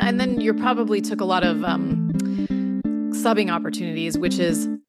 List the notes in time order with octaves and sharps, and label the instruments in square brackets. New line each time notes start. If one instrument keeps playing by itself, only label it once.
[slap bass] G3 C4
A3
C4
A3 D4
A3 D4
G3 C4
E3 A3
D4
G3 C4
D4
G3 C4
A3 D4
D4
G3 C4
A3 D4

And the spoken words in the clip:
and then you probably took a lot of um subbing opportunities, which is